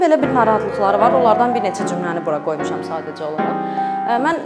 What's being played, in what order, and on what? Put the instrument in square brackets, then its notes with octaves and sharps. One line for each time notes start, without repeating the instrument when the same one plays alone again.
[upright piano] E2 C#3 F3 A#3 [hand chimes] C5
[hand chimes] A4
A#4
B4
C5
F5
[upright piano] A2 F3 G#3 B3 D#4 [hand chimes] E5
[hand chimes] F#5
G5
[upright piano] D3 F3 G#3 C#4 F#4
G#2 F3 A#3 C#4 F#4
[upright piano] E3 G3 C4 D#4 G#4 [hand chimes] G5
[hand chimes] G5
[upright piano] E3